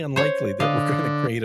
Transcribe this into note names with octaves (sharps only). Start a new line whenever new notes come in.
C5 C#5
D3 D#5 F5